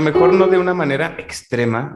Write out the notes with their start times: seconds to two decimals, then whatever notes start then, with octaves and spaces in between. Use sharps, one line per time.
0.15 F#4 G#4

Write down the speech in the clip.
mejor no de una manera extrema,